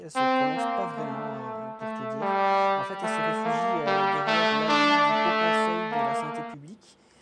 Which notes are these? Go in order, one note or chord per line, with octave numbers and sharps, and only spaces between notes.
C4
A#3
A3
A3
G3
A3
A#3
G3
A3
D4
A3
A#3